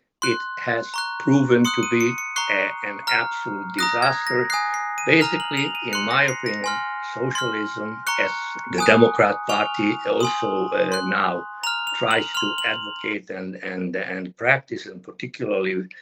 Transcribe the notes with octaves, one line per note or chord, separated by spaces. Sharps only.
C6 F#6
A#5 C#6 F#6
C6 D#6 F#6 C#7
D#7
C#7
C#7
A#5 C#6 F#6 C7
A#5 F6
A#5 D#6 F#6 A#6
G#6
A#6
G#5 D#6 F#6 C7
C7
D#7
A#5 F6 F7
F#7
F7
D#7
C6 F#6 C#7
A#6
C7
A#6
G#5 C6 F6
C6 F6
A#5 C#6 F#6 C#7
G#5 D#6 F#6
G#5 C#6 F6 F7
G#5 C6 D#6 F#7
C6 F#6
A#5 F6 F7
F7
F#7
C6 F6 F7
F#7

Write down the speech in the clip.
it has proven to be a, an absolute disaster. Basically, in my opinion, socialism, as the Democrat Party also uh, now tries to advocate and and and practice, and particularly